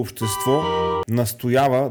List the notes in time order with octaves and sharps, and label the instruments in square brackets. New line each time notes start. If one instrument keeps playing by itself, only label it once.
[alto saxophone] G4 [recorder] B5
[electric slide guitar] F2 D#4 [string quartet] A#4